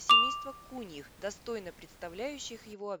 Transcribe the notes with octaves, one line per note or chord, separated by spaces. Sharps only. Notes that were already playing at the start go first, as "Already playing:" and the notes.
D6 F7